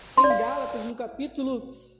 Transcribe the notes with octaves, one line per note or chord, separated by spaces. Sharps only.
C6
D5
F5